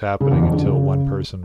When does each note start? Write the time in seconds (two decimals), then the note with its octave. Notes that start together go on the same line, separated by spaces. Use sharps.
0.21 C#3
0.31 E2
0.42 F2
0.53 D3
0.64 C#3